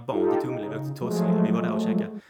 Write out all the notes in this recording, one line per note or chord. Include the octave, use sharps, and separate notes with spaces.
D#4 F4 G4 A4
C#3 D#4
F3 F#3 G#3 A3